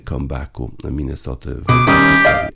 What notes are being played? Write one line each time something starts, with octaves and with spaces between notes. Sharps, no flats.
B2 D6
D#3 G3 C#4 G4
D5 D#5 F5